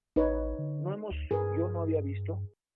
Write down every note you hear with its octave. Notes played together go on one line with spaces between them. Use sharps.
A1 D#4 B4 C#5
D3
D2
G2 G#4 A#4 B4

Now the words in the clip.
no hemos, yo no había visto